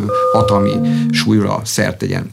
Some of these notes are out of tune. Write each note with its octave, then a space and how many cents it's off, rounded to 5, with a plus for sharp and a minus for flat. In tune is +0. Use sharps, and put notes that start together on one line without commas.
C5 -45 D#6 -40
D3 +15 A#3 +0